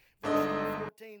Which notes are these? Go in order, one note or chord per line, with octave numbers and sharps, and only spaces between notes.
G1 G#2 D4 A4 D#5